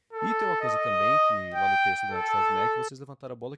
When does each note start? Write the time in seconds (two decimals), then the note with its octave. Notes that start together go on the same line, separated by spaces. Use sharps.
0.13 A4
0.62 D#5
1.54 G5
2.11 A4